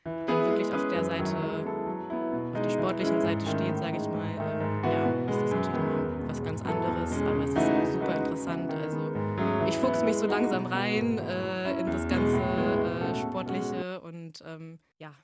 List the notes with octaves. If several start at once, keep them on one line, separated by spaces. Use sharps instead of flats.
E3
B3 E4 G#4 B4
G#3
C#4 G#4 B4
F#2
D#3 F#3 C#4 E4
G#3
B3 E4 A4
F#3
B3 E4
B2
G#3 D#4
E3
G#3 C#4 E4
G#2
D#3 A3 C#4
A2
G#3 D#4
G#2
D#3 A3
G#2
E3 B3 F#4 B4
B2
G#3 B3
F#2
D#3 G#3 B3
E2
B2 G#3
G#2
F#3 B3 E4 A4
E2
B2 G#3 C#4
C#3
E3 A3 D#4 F#4
C#3
G#3 D#4 F#4 B4
C#3
E3 B3
D#3
G#3 B3
G#2
F#3 A3 C#4 G#4
E3
B3 E4
G#3
D#4 F#4
B2
G#3 B3 F#4
G#2
E3 A3 E4
F#3
C#4 E4
E2
B2 G#3
A2
E3 G#3 B3
B2
A3 C#4 F#4 A4
B2
G#3 C#4 F#4